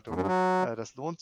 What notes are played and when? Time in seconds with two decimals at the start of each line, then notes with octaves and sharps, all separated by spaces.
0.09 E2
0.15 F#2
0.21 G2
0.27 F#3